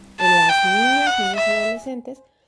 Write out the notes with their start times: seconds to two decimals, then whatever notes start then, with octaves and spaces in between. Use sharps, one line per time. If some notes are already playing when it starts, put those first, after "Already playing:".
0.20 A5
0.49 G5
1.07 F#5
1.35 E5